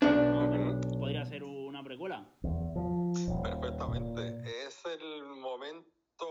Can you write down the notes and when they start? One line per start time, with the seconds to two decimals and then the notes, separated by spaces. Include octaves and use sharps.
0.02 B1 D4
2.44 E2
2.76 F3
3.27 D#1
3.88 A#2